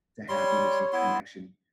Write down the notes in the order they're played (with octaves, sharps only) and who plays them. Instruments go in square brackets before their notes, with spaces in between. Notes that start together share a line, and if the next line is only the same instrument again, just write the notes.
[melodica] G3 C6 [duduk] C#5
[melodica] B3 E4 C6